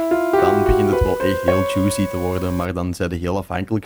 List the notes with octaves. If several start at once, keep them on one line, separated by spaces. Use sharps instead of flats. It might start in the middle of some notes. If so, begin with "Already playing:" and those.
Already playing: E4
F4
G4
F#4
F#4
B4
C5
C#5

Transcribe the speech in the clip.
dan begint het wel echt heel juicy te worden, maar dan zijn we heel afhankelijk